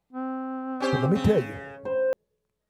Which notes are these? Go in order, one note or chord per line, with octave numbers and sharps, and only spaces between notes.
C4
C#4 G4 C5
C#3
C5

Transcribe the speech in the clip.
But let me tell you,